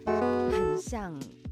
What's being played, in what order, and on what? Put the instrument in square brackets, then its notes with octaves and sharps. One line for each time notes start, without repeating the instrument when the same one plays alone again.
[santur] G#3 F#4 C#6 [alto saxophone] A3
[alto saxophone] B3
A4